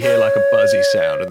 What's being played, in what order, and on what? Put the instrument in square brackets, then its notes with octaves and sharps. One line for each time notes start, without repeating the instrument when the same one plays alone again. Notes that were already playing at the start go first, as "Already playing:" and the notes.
[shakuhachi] C#5